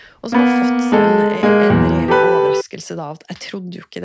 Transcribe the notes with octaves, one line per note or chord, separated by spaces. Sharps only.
A#3 B3
G#3 A4
G#3 A#3
E2
G4 A4 B4